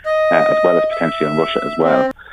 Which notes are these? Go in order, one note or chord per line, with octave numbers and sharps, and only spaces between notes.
D#5
E5
C4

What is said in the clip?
uh, as well as potentially on Russia as well.